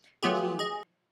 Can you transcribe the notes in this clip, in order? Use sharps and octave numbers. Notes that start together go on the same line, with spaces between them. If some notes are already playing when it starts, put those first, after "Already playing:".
F#3 A3 B3 F4 G4 G#4
G#4 D#5